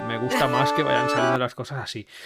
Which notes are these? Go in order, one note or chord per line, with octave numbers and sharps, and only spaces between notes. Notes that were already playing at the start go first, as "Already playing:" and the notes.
Already playing: D4 G4
D4 A4 C#5
B5
D6
F#6
E6
C#4 E4 G4 F#6